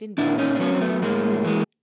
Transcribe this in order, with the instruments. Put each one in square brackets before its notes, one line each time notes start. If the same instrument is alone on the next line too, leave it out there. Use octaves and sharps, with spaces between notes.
[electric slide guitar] A#2 D4 E4
C#4 D#4
D4
F#3 B3 C#4
C4
A3 B3
A2 G#3 A#3
E3 G#3